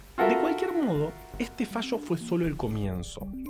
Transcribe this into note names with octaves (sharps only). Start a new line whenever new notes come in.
F4 F#4 A4 A#4 E5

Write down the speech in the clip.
De cualquier modo, este fallo fue solo el comienzo.